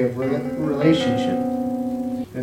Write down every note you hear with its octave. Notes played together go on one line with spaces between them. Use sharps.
C4
B3
C4
C#4
C4
B3